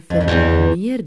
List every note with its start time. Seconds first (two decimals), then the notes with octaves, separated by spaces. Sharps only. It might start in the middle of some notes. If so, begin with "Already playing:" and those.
0.10 F2
0.21 F2
0.28 E2